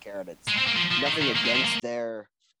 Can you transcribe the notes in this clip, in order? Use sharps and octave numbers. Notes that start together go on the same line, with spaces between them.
G#3
C4
A#3
F3
F3
D#3
D#3
A#3
G#3
F3
A#3